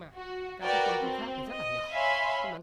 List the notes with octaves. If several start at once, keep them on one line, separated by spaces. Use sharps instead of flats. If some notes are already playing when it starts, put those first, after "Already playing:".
F#4
F#4 A#4 B4 D5 G5
C4
D#5
C#5 E5 F5 G#5 B5 C6